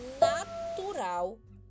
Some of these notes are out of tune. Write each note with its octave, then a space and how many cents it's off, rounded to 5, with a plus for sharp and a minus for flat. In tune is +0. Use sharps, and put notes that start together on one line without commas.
E5 +30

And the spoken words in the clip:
natural